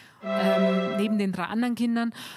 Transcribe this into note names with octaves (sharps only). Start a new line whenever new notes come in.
G3 C5 E5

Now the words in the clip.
ähm, neben den drei anderen Kindern.